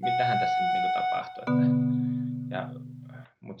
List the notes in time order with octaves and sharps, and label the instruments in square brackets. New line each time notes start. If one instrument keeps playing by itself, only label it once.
[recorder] F#5
[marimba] B2 D3 B3